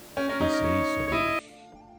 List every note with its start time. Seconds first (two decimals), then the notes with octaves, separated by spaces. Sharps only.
0.16 C#4 G5
0.29 C#4 A#4
0.40 D#4 G#4
0.53 A#4
0.64 C#5
1.08 C#5
1.12 E4 D#5